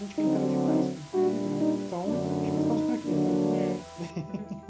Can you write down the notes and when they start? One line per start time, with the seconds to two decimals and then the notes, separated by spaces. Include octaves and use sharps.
0.19 D3 F#3 C4 D#4
0.66 D#4
1.13 A#2 G3 D4 F#4
1.59 D#4
2.06 F#2 D3 A3 D4
2.53 D#4
3.01 D3 F#3 A#3 D4